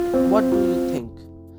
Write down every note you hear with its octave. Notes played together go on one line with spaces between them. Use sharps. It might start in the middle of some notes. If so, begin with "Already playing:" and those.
Already playing: F4
C4
F4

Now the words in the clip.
What do you think?